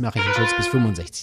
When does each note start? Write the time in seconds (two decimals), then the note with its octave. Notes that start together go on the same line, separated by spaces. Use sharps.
0.19 A#4
0.27 B4
0.36 F4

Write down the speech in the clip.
mache ich einen Schutz bis 65.